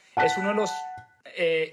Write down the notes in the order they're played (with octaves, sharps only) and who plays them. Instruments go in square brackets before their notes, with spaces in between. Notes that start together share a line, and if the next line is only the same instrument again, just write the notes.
[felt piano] F#5 A5 F#6 B6